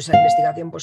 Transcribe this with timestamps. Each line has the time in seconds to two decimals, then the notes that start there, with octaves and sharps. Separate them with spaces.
0.13 F5